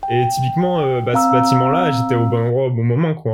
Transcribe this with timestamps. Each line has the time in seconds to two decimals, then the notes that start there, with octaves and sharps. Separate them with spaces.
0.03 G5
1.14 C4 F5 A#5 E6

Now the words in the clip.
Et typiquement, euh, bah, ce bâtiment-là, j'étais au bon endroit au bon moment, quoi.